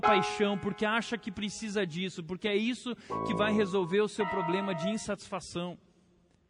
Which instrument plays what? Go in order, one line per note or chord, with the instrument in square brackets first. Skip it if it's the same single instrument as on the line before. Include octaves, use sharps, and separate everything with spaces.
[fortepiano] G#4 F#5 G#5 C6 E6
[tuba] A1 [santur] G4 B4 C#6
[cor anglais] D#4 [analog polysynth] E5 [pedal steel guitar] F5 A#5 B5